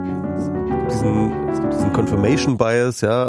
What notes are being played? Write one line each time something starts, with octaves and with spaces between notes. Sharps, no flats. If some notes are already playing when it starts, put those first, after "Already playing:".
Already playing: F#2 C#4
D3
F#2 D4
D3
D2 F#4
C#3 E3 G4
D2 B4
C#3 E3 B4
D2 G4
D3 F#4
D2 E4
D3 D4
E2 C#4
B2 C#4
E2 B3
B2 C#4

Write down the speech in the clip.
Es gibt diesen, es gibt diesen Confirmation Bias, ja.